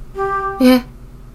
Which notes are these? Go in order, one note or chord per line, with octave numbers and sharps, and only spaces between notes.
G4